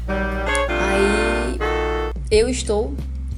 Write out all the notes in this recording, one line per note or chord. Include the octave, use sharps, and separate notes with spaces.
D#3 F#3 G3
D4 G#4 C5 C#5
C3 G3 A3 D4 F4
A#2 D#3 F#4 A4